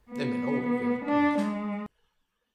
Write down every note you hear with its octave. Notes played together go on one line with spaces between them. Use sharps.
B3
D4
G#3